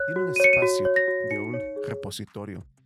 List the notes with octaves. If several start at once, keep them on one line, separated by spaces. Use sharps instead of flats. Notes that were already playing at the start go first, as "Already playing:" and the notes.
Already playing: C#5 F#6
F#4
D#7
C#5 C#7
D#7
F#4
C#5
A#6
F#4
D#4 C#7
C#5
G#4